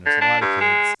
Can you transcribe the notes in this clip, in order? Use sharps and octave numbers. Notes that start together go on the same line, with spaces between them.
D3
D4
G2
G#3